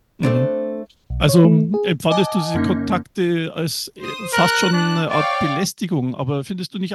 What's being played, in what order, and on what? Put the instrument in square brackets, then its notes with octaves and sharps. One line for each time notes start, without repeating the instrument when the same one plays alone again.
[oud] A3 C4 D4
[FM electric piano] B1
C#5
A3
G#4
[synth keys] D#5 F#5 G#5 A5 D6
F#2 D3 A#3 C#4 D#4
[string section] C5 D#6
[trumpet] A#4 [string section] F#6
[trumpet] D4
[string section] C#5 F5 G5 [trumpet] D5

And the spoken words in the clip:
Mhm. Also empfandest du diese Kontakte als äh, fast schon eine Art Belästigung, aber findest du nicht